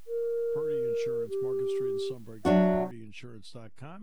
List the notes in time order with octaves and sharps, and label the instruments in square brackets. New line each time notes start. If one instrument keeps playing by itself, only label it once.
[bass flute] A#4
G4
[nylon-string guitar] F#3 D4 F#4 [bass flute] E5